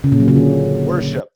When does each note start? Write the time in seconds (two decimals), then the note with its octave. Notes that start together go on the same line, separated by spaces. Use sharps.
0.04 C#3
0.12 A#2
0.20 F#3
0.28 C#3
0.36 D3